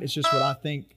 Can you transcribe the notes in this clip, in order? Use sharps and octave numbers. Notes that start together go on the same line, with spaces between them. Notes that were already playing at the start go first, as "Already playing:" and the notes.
E5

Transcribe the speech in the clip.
It's just what I think.